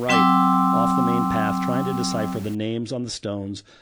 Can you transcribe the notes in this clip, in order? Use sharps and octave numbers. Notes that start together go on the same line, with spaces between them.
F#3 C4 G5 C6 D6 E6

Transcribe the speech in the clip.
right, off the main path, trying to decipher the names on the stones